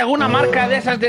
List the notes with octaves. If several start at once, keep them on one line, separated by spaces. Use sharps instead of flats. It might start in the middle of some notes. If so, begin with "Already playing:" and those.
A2
B2
B2
F#2
G2